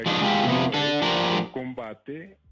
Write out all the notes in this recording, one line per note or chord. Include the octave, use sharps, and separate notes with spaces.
F3 G#3 D4 D#4
G#3 F4 G4 A4
C3 F3 B3
D4 A4
F3 G3 D4 A#4